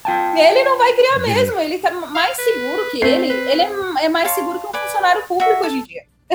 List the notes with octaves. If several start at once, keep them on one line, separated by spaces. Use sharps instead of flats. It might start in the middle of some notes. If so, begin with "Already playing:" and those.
F4 G5 A5
F5
B4
A3 C4 C7
B4
C#5 F5 A5 C6
B4 D5 G#5
F#4 E5
A4